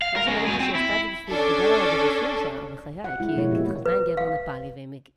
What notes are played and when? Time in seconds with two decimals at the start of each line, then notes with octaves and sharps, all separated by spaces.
0.02 F5
0.16 A#4
0.28 G#3 C#4
0.47 F#4 G#5
0.60 C4
0.75 E4
1.29 C#4 D4 A4
3.04 F#5
3.20 G#3 E4
3.36 B2 F3 A#3 E4 C#5
3.51 A#2 G4
3.86 B4
4.17 F5